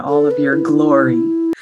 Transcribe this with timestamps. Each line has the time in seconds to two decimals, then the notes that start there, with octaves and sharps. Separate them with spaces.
0.08 A4
0.31 B4
0.53 E4